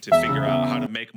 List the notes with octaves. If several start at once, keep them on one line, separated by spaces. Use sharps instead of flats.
E1 E5
C#3
E2